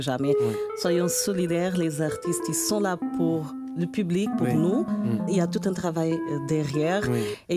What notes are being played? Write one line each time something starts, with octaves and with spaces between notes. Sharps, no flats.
G#4
G#4
A4
B4
B4
A4
F4
E4
C4
B3
A3
B3
G#3
A3
G#3
F3
F3
E4
F4
G#4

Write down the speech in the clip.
jamais. Soyons solidaires, les artistes, ils sont là pour le public, pour nous. Mm. Il y a tout un travail euh, derrière. Et